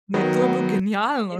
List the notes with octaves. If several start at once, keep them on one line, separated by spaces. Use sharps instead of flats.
D#3 F#3 B3
B3